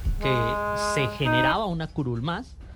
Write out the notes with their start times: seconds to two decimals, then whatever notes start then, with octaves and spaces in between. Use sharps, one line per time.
0.21 G#3
1.25 D#4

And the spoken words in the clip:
que se generaba una curul más,